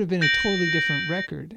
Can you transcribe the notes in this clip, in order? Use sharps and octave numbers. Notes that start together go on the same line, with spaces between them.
G6 A#6 D7 F#7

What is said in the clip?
have been a totally different record,